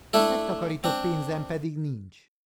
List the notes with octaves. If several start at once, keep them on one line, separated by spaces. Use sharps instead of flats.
A3 D4 E4 A4
C4 D4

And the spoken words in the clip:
Megtakarított pénzem pedig nincs.